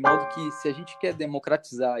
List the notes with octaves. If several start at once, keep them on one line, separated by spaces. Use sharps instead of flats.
C#5 G5 C6 D6 G6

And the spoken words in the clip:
modo que, se a gente quer democratizar